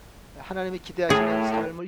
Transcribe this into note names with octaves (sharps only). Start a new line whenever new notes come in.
A2 G#4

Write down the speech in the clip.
하나님이 기대하시는 삶을